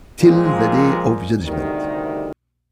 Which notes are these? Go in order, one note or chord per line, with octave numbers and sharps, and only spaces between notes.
A#2 F3 G#3 C4
D2 C3 D#3 G3